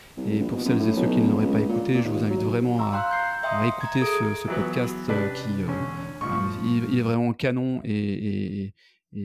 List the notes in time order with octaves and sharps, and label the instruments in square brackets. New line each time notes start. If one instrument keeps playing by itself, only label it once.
[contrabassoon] C2
A#1
B2
F#2
A2
B1
A#1
C#2
A#2
A#2
D#2
F#3
[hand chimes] A#5 E6
F5 G5 C6 E6 F#6
A#5 G6 C7
D#5 E5 G5 C6 D#6
A#5 G#6
G#4 A4 D#6 D7
[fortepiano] E3 F#3 B3
[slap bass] C3 C#4 [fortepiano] D4 G4 B4
[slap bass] E1 [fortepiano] D3 C#4
[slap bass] A#1 G2 A3 [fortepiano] F3 C#6